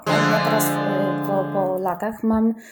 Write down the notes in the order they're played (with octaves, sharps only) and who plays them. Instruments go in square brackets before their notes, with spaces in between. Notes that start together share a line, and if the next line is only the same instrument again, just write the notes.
[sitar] D3 F3 G#3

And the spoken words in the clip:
Tak? Ja teraz y, po, po latach mam